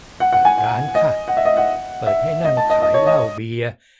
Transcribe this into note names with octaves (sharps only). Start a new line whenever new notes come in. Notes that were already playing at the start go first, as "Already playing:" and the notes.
F#5
F#5
G#5
F#5
D#5
F#5
E5
D#5
F#5
E5
D#5
A5
D#5
D#5
C#5
D#5